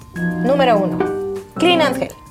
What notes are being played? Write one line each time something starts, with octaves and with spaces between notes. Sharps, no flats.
B2 F3 D#4 F4 G#6
G2 G4 F#5
B1 C#3 G3 C4 E6